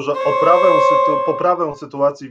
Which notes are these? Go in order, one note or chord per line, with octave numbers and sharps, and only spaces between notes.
C5 C#5